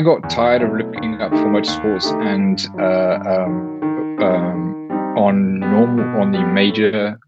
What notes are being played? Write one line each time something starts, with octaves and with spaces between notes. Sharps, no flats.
E2
B2 F#3 A3 E4
D#2
D#3 A3 D#4 G4
D#2
D#3 A3 D#4 G4
G2
D#3 F#3
G2
D#3 F#3
D#3
G3 C4 D#4
D#3
G3 C4 D#4
B2
G3 B3
B2
G3 B3
A2